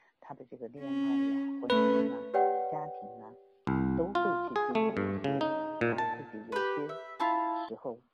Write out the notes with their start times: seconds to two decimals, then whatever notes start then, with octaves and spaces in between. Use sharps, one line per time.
0.80 C#4
1.70 A3 C#4 B4
2.34 G4 B4 C#5 D5 F#5 G5
3.67 C2
4.15 F4
4.56 G#4
4.75 A3
4.97 G2
5.24 C#3
5.41 D#4
5.81 A#2
5.98 A5
6.52 G4 B4
6.89 E5
7.20 E4 F4 A5